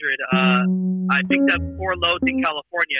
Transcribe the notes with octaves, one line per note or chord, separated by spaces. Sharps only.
F#3
C#4
E2
C4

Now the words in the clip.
Uh, I picked up four loads in California.